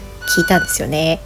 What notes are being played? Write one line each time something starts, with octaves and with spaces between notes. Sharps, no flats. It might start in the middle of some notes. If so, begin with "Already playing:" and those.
F#6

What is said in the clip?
聞いたんですよね。